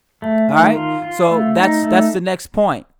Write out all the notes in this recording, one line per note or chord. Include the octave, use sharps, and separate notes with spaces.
A3
D#3
F4
F4
A3
D#4
A3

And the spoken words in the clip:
All right? So that's that's the next point.